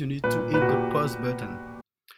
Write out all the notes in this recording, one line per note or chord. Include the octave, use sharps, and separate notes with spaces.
A#2 B4
A#2
A#2 B4
F#4
A#2 G4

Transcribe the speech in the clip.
you need to hit the pause button?